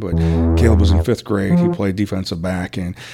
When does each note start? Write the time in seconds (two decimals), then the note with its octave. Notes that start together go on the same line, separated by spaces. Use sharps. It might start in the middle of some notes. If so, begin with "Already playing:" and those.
0.12 E2
1.50 F3